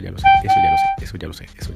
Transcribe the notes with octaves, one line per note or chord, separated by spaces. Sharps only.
G5
G5